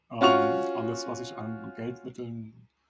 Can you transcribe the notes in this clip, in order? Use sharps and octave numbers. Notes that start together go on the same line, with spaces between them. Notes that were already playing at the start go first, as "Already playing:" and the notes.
C#4 F4 F#4 C#6 F7